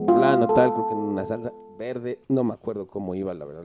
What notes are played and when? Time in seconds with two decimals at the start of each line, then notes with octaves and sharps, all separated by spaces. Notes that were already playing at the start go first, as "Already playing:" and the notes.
Already playing: F3 G#3 B3
0.08 F4
0.49 A4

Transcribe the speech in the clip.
poblano, tal, creo que en una salsa verde, no me acuerdo cómo iba, la verdad,